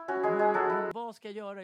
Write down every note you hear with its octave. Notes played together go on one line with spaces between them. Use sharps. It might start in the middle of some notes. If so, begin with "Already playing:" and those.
Already playing: E4
C#4 F#4
G#3 G#4
G#3 G#4
F#3 F#4 A4
E4